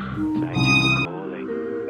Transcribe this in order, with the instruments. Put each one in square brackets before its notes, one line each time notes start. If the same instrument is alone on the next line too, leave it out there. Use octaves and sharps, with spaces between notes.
[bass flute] D#4
[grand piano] C2 [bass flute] C#4 [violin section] D#6